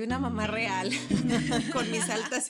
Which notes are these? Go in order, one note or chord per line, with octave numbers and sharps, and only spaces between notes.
F2
B2 D3
C#2 D#3 B3 D4
F3